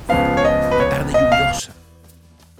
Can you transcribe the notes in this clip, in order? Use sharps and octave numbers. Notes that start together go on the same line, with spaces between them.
C#2 C#3 F3 B3 F5
C#5
D#5
B4
C#5
D#5
F5